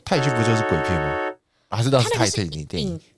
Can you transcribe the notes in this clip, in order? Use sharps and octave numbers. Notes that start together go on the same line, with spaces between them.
D#4 F#4 A4 C#5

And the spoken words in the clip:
泰剧不就是鬼片吗？还是当时泰剧电影？